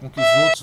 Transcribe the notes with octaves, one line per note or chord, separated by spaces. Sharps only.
E5